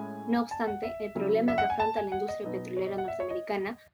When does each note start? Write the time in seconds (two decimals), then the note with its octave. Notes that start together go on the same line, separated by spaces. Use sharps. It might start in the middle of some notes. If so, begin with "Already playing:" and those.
Already playing: A2 G#3 C#4 E4 G#5
0.51 A5
0.67 F#5
0.83 E5
1.15 C#3 F#3 C#4 E4
1.48 E5
1.58 F#5
1.70 G#5
1.80 A5
1.96 G#5
2.12 F#5
2.28 D#5
2.44 B2 F#3 B3 D#4
2.77 C#5
2.87 D#5
2.98 F#5
3.08 E5
3.20 C#5
3.30 D#5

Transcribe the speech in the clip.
No obstante, el problema que afronta la industria petrolera norteamericana